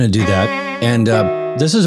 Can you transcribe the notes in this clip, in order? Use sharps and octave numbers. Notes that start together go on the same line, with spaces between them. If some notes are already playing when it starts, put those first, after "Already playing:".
G3 C#4
D#3 F#4 E5